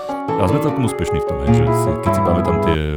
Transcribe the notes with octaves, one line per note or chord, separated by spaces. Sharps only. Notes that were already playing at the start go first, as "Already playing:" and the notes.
Already playing: F#4 D5
C#4
E3 A4
D#3 D5
C#3 F#4
G#4
G#4
C#5
A#2 G#4
E4
C#5
G2 E4
B3
G#4